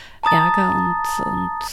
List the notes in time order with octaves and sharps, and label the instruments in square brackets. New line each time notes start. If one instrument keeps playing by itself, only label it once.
[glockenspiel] A5 A#5 D#6 A6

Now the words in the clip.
Ärger und, und